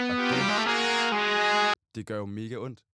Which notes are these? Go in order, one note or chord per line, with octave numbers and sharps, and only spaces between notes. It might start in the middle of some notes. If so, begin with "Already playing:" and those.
Already playing: B3
F4 G4
F#3
G3
G#3
A3
A#3 F#4 G#4
G#3 F#4 G#4